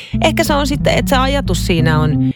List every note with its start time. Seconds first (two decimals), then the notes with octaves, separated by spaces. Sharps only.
0.13 C2 B2 A3
0.47 A1 A2 G3
0.73 D3
0.80 A1 A2 E3
0.91 E3
1.02 F#3
1.12 A1 A2
1.45 A1 A2
1.78 D2 C3 B3
2.11 C3 C4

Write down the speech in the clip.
ehkä se on sitten, että se ajatus siinä on